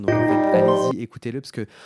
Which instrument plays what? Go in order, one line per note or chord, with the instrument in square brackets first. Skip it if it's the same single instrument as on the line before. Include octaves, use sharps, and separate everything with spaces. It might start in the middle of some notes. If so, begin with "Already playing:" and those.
[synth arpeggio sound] A#2 [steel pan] D#4 G4 [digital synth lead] D#5
[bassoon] G3
[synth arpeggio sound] F3
[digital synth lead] C6